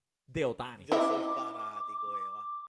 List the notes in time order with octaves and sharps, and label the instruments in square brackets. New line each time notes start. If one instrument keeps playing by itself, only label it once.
[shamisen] E4 D#5 E5 [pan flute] D6